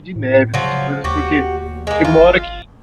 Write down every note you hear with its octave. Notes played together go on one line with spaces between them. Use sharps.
A2
C#3 F3 F#3
D#2 F#4 G4
G#3 A#3
F4
G#1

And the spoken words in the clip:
de neve, essas coisas, porque chega uma hora que